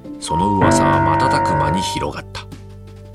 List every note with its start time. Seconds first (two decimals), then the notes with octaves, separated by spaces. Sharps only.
0.29 A#5
0.62 G1 E4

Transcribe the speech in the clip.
その噂は瞬く間に広がった。